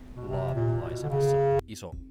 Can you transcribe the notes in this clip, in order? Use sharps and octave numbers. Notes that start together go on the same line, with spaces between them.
B2
C3
A#2
B2
D3
C#3